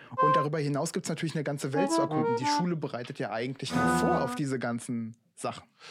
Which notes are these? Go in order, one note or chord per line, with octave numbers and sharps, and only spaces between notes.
C5
C#4
E4
D#3
A#4
D4
E2 F3 B3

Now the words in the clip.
Und darüber hinaus gibt es natürlich eine ganze Welt zu erkunden. Die Schule bereitet ja eigentlich nur vor auf diese ganzen Sachen.